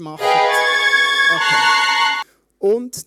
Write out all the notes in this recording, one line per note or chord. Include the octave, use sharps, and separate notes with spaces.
G#4 B4 D#5 F5 G5
C#6 G#6 A6
A5 A#5 C#6 F#6 C7